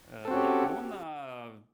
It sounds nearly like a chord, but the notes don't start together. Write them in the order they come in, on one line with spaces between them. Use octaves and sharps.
A4 C4 F#4 C#4 G4